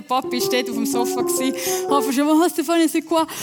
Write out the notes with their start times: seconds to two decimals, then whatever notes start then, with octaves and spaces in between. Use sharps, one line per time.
0.24 F4
0.40 G4
0.73 C#4
0.93 F#4
1.20 F4
1.37 C5
1.66 F#4
1.89 A4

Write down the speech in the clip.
Papi steht auf dem Sofa gewesen. Habe schon, was davon ist gut?